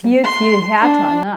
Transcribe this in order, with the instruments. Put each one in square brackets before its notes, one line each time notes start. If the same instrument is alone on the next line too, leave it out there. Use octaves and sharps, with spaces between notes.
[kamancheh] C6
D4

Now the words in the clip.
viel, viel härter, ne?